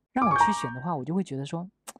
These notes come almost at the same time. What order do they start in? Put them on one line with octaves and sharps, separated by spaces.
D6 G#5 C#6 G6 A#5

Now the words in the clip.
让我去选的话，我就会觉得说，